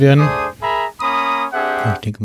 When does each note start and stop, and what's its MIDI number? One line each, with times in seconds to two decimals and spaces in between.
0.18 0.47 57
0.18 0.47 62
0.18 0.47 68
0.18 0.47 72
0.18 0.47 74
0.18 0.47 87
0.61 0.85 68
0.61 0.85 70
0.61 0.85 76
0.61 0.85 82
0.61 0.85 83
1.00 1.46 58
1.00 1.46 61
1.00 1.46 82
1.00 1.46 83
1.00 1.46 87
1.53 1.95 60
1.53 1.95 62
1.53 1.95 67
1.53 1.95 68
1.53 1.95 76
1.53 1.95 78